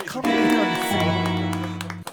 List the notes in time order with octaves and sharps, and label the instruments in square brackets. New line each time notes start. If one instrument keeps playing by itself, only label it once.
[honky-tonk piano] A#3 D#4 [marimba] C#4 [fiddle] E4 B4 [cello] F#4 A#4
[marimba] G2 F3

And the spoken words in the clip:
完璧なんですよ。